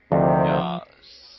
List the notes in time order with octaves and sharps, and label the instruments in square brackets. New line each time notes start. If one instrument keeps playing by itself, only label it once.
[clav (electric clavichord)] D2 [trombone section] C3 D#3 [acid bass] F3